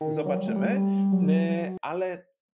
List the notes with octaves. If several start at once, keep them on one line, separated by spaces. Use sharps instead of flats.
D#3
F#3
G3
A3
G3
F#3